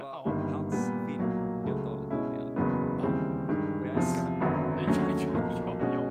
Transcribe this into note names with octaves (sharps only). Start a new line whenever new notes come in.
G1 G2 D#3 G3 A#3
A#2 G3 B3
B1 A#2 F#3 A#3
C#2 C#3 F#3 A3
B2 G#3 C#4 E4
F#1 E2 C#3 F#3 B3
D#2 C#3 E3 G3 C4
G2 D#3 G#3
E2 C3 F3
G#1 F#2 D3 F#3 B3
D#2 D3 F#3 A3 C#4
B1 A#2 F3 A#3
B2 G#3 C#4 F#4